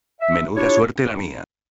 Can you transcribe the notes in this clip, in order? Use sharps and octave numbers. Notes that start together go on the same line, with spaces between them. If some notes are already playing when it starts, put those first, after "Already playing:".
E5
D4 E4 F4 G4 C#5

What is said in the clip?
Menuda suerte la mía.